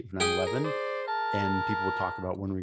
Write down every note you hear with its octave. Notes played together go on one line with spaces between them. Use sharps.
G#4 G5 D#6
A#4
C5 D5
A#4 A5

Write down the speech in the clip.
of 9/11, and people would talk about when we're